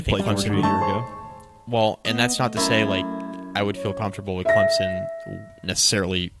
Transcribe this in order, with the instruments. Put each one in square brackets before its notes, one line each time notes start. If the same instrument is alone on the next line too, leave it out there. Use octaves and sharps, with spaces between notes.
[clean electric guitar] G3
G#2 D#3
[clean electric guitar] A3 D#4 C#5 [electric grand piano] A5
[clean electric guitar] G#4 C5 C#5
[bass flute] B3 [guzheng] D#5
[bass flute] A3
[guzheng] F#2 E4
[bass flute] C#5
[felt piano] E5 A#6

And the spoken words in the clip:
think play Clemson Georgia would, a year ago. Well, and that's not to say like I would feel comfortable with Clemson necessarily